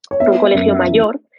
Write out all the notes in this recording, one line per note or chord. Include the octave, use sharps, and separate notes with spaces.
C#5
B3 E5
F#2
E3